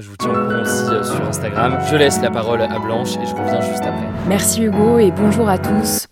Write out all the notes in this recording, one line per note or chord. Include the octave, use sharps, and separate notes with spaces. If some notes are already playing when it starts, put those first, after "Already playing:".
B2 G#3 B3 C#6
E6
F#6
B2 G#3 B3 F#6
E6
F#2 C#3 E3 D#6
F#2 C#3 E3 E6
F#5
E5
G#2 F#3 A3 F#5
G#2 F#3 A3 G#5
A5
B5
G#2 F#3 B3 A5
G#5
G#2 F#3 B3 F#5
E5
E5
F#5
F#2 E3 A3 A5
F#2 E3 A3
F#2 C#3 E3 G#5
F#2 C#3 E3
D#2 D#3 G#3 B3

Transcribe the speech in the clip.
Je vous tiens au courant aussi sur Instagram. Je laisse la parole à Blanche et je reviens juste après. Merci Hugo et bonjour à tous.